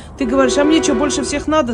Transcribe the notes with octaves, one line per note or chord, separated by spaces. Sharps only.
E4 F#4 G4 B4